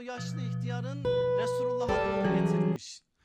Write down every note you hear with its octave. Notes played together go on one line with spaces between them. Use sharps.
B2 F3
B4
G3 A4 D5 F6 A6
E3 F#3 G3 C#4 G#4